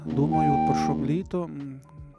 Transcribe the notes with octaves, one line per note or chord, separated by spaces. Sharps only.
D#2
G5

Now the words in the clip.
domājot par šom lītom,